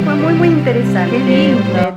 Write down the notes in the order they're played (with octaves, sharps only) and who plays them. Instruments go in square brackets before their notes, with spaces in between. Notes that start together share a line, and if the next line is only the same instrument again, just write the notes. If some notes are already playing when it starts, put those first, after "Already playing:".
Already playing: [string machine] C3 E3 G3 G4
C3 G3
C5
A2 G3 C5